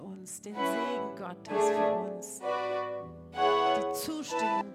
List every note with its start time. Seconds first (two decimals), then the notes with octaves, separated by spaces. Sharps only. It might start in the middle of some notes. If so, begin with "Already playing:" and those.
0.55 C#4 E4 B4 F#5
1.49 A3 D4 G#4
2.42 F#4 B4 D5
3.35 B3 E4 G#4 C#5 F#5
4.29 E4 B4 A5